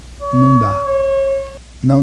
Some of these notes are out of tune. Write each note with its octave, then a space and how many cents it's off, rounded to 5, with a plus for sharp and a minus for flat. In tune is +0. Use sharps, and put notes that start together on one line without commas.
C#5 +35
C#5 -35